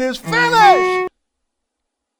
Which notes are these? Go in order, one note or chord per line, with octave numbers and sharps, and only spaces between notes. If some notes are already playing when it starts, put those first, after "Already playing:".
E3
F#4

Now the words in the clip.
is finished.